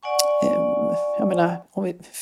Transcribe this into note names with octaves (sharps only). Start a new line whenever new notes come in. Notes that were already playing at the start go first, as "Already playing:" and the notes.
D5 F#5 G#5 C#6